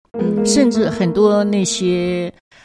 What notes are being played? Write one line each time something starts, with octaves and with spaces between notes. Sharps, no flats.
A#3
G#3 B3
A#3
A#3
A3
A#3